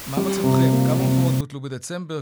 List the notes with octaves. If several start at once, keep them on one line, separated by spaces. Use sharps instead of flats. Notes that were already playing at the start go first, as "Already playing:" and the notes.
G3
C3
A#3
C3